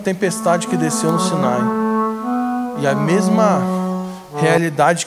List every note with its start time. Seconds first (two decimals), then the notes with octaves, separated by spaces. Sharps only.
0.15 A3
0.66 B3
0.91 A3
1.17 F#3
1.30 F#3
1.43 A3
1.57 A3
2.20 B3
2.72 A3
2.88 G#3
3.06 F#3
4.27 D3